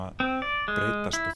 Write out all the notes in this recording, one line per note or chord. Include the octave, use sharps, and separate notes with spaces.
C4
D5
G#3
E4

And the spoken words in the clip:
að breytast og